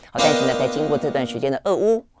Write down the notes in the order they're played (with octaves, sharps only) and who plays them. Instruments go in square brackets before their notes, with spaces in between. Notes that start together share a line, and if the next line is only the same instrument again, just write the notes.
[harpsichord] A#3 B3 D4 F4 D#5 G5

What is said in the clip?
好，但是呢，在经过这段时间的俄乌。